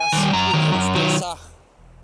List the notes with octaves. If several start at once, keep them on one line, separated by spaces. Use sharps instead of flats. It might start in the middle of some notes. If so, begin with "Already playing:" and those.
Already playing: G#5
D#3
G3
F#2 A#5
D#3 F#3
F#2
D#3 F#3